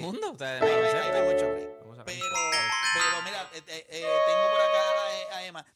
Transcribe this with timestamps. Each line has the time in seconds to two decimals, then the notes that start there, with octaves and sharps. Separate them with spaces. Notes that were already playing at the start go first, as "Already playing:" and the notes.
0.61 A4 E5
1.03 D2 C#5
2.21 E6 D#7
2.34 A#5 C7 D7 F7
2.52 G#6 A#6 C#7 D7 F7 G7
2.70 A5 C6
2.83 G6 A6 D#7 F#7
2.99 D#6 F6 G6 B6 F7
4.03 C#5 D#5